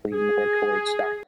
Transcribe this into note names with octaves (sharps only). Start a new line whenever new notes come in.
G#4